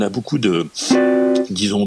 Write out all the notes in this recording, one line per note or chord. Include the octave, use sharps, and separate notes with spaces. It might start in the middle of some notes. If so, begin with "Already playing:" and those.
C4 D4 F4 F#4 B4 D5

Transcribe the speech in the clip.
a beaucoup de, disons,